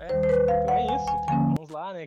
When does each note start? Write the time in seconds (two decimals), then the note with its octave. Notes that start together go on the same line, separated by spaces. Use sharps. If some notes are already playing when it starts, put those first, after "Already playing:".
0.09 D#2 D#3 G3 C5
0.23 C5
0.29 B4
0.48 F5
0.68 F#5
0.89 G#5
1.08 G#5
1.28 D3 F3 A#3 C#4 G#5